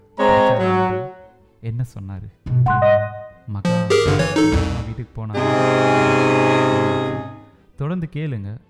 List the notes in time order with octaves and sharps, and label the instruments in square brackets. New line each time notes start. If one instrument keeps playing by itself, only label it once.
[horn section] G#3 C4 C#5 A#5
F#3
[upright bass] G#2 B2
[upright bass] G#2 G3 [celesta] F#5 C6 F#6
[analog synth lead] D#5
[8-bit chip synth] F3
G4 G#4 A#4
G#1 G2 D3
E3 C#5
D#4 A4
C2 F2
[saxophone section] G#2 C3 C#4 D#4 G#4